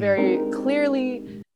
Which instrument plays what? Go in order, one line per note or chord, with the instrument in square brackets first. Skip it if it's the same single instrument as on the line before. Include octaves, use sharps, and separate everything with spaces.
[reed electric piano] G#3 C4 D4 D#4 G4 A#4